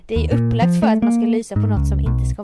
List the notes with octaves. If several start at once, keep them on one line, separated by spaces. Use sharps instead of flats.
D#2
A#2
F3
A3
A#3
G#2
C#2
B1